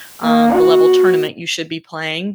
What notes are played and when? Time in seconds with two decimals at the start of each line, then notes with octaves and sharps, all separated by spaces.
0.23 A#3
0.52 F#4